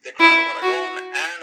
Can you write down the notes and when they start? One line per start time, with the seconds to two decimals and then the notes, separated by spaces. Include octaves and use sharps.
0.20 E4
0.62 F#4